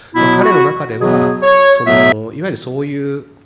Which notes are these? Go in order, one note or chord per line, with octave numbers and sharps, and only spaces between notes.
B2 F#3 B3 E4
F#4
B2 F#3 B3 G#4
C#5
B2 F#3 B3 E5